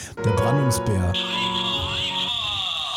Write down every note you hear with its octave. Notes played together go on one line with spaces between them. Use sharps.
A#2 F#3 A#4
B4
C#5
G#5
A#2 F#3 B5
A#2 F#3
A#2 F#3 B5
C#3 F#3
F#3 A#5